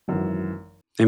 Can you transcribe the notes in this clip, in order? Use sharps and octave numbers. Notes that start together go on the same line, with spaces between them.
G#1 F#2 E3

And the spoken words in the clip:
Je